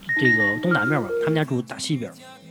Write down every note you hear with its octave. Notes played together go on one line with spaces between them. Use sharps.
A#6
D#4
A#6
D#4 A#6
C5
F6
F4
A#4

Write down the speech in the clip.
这个东南面嘛，他们家住大西边儿。